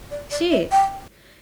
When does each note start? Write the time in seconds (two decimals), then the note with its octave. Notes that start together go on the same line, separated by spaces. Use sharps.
0.11 D5
0.31 D5
0.51 E5
0.72 G5